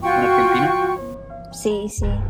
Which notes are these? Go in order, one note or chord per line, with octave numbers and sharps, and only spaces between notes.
F4 F#4 G5 C#6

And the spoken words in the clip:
una argentina. Sí, sí.